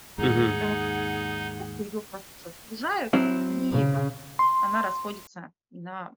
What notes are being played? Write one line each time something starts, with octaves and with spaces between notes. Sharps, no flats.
D#2 G#2 D#4 G#4 F#5
F#3 C4 E4
C#3
C6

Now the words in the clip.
Угу. Потому что ее просто уже сгружают, и она расходится на...